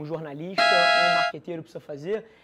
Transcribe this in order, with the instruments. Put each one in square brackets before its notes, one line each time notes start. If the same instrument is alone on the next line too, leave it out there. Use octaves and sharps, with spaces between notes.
[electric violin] E5 G#5 [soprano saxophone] F5